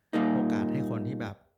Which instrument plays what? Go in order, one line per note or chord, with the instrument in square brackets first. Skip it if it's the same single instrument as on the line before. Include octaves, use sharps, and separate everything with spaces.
[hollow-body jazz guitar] A#2 G3 A#3 D#4